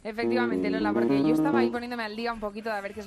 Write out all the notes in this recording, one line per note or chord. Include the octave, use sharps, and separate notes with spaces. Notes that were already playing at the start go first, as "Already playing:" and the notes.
A#2
F#2
F#2
G#2
A#2
C#3
D#3
D#3
A#2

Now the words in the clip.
Efectivamente, Lola, porque yo estaba ahí poniéndome al día un poquito de ver qué es